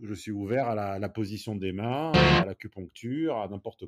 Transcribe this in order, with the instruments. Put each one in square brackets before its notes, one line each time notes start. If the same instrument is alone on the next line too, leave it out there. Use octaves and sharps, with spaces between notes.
[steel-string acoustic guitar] D2 [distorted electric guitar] F3 F#3